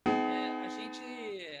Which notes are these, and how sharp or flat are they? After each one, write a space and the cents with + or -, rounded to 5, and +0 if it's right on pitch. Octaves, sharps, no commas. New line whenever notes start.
B3 +45 D#4 +0 G#4 +20